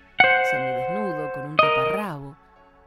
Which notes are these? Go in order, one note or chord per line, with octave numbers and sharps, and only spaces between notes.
C5 F#5
A#4 D#5